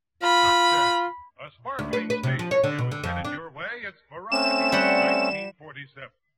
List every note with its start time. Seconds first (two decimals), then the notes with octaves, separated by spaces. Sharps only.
0.23 F4 B5
1.79 D2
1.93 B4
2.10 B4
2.23 C3
2.39 F3
2.51 C#5
2.64 D3
2.79 B2
2.92 D3
3.04 F2
3.25 D4
4.32 A3 C4 C#4 E7
4.72 G3 F#5